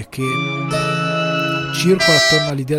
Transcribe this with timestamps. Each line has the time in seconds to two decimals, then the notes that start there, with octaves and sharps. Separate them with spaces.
0.22 C#3 E3 D6
0.71 A4 D#5 E6 F#6
2.00 E4 G4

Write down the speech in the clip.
e che circola attorno all'idea